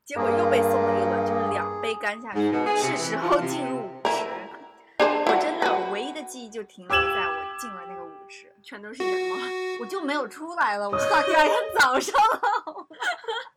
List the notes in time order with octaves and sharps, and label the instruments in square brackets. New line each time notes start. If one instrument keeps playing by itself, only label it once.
[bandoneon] G2 [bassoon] A#3 [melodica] G#4
[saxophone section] G#2
B2
G#4
C3
E3
F3
C3
[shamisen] E4 A#4
D4 G#4 C5
E4 F#4
F#4 B4
[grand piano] G4 D6 E6 G#6 E7 F#7
[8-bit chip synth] F#4
[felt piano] C#5 D#6 [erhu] D#5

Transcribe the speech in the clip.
结果又被送了一轮，就是两杯干下去，是时候进入舞池。我真的，我唯一的记忆就停留在我进了那个舞池，全都是人吗？我就没有出来了，我就到第二天早上了。